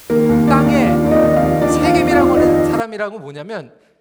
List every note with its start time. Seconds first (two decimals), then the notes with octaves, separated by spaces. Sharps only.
0.10 D#3 A#3 A#4
0.29 D#2
0.47 D#3 D4 D5
0.66 D#2 D4 D5
0.85 D#3 F4 F5
1.05 D#2 D5
1.11 D#4 D#5
1.24 D#3
1.36 F4 F5
1.43 D#2
1.62 D#3 D4 D5
1.80 F2
1.86 F4 F5
1.99 D#3
2.11 F4 F5
2.17 F2
2.36 D#3 D#4 D#5